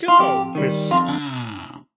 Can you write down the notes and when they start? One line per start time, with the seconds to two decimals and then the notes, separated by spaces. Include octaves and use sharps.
0.08 F4
0.19 F2 G4
0.55 D#3 G3
0.91 F2 F4